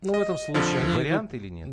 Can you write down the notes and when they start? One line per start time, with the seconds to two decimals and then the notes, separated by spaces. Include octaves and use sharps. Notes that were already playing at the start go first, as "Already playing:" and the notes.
0.14 D#5
0.54 F2 D3 F3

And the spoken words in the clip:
Ну, в этом случае они... Вариант или нет?